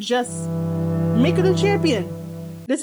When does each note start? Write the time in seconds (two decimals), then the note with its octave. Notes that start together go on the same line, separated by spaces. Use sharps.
0.24 G2 E3